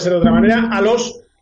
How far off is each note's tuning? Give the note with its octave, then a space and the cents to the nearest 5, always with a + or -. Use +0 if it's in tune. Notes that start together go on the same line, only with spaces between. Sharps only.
A#3 -40